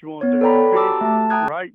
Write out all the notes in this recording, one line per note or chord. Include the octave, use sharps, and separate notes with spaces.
B3 C#5
A4 B4 D5 G5 A#5 B5
F#4 G4 A5 D6 E6
A3 A5
G5 A5 A#5 D#6 F#6 G#6